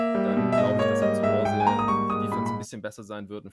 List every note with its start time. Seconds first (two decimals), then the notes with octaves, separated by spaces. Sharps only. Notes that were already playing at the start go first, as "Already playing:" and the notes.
Already playing: A#3 E5
0.15 G3
0.37 B2
0.52 E5
0.58 G#2 D#5
0.79 A#3 C#5
1.02 G3 D#5
1.23 G#2 E5
1.45 G#2 G5
1.60 G#5
1.66 A#3 A#5
1.79 D#6
1.88 G3 C#6
2.09 G#2 D#6
2.32 A#2 B5
2.46 B5